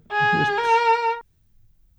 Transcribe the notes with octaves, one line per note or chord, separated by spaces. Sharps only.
G#4
A#4